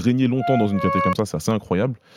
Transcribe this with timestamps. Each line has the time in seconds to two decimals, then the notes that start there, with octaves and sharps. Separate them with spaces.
0.39 F5
0.73 C#5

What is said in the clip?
régner longtemps dans une catégorie comme ça, c'est assez incroyable.